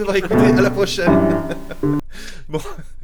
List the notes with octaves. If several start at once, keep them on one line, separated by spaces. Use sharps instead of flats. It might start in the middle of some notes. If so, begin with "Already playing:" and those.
C#2 B2 A3
F#2 E3 G3 D4
D3